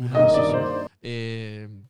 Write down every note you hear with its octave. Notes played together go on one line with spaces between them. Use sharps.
G2 D#3 A#3 D#4 D#5
D5
C5